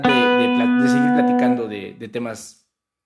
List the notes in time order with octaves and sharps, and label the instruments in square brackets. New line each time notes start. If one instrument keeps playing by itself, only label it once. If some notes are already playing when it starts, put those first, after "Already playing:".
[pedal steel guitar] B3 B4